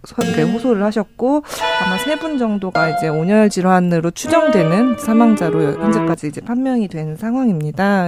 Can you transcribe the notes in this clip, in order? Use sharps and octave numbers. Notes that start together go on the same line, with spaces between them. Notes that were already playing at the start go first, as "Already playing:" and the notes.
A#3
B4 E5 A5
F5
D#4
D5
D4
G#4
E3